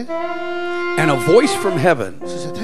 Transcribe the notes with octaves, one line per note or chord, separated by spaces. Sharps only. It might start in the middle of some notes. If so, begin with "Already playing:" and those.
E4
F4
F4
G4
F4
E4